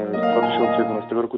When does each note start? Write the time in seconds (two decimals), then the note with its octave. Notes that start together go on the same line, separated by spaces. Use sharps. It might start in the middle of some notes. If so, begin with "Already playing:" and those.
Already playing: F#3
0.13 A#3 D#5
0.23 F5
0.33 A#2 A#5
0.43 G#5
0.54 A#2 F5
0.62 D#5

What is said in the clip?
z 2011 roku.